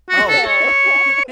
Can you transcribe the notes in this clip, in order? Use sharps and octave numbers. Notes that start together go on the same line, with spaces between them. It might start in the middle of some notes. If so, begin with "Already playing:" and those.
F#4
A4
C#5